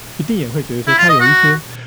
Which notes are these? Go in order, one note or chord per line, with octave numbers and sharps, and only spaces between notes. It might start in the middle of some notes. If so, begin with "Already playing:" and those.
E4
F4
D#5
F#4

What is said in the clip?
一定也会觉得说，他有一些